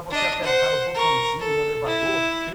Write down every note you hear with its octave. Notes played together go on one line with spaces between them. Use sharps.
D4 D#5
C5 F#5
A#4 C#6
A4
E4